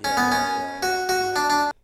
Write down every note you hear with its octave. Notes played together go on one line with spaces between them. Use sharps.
C#4
B3
C#4
F#4
F#4
D4
D4